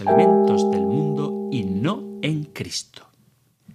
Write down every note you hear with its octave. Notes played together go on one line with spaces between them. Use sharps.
G#3 G4 A#4 E5 G5 G#5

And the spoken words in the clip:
elementos del mundo y no en Cristo.